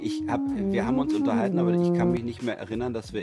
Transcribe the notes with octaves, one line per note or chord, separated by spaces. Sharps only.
D#4
C#4
G#3
G3
A#3
C4
D#4
C#4
A#3
G3
F3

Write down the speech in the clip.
Ich hab, wir haben uns unterhalten, aber ich kann mich nicht mehr erinnern, dass wir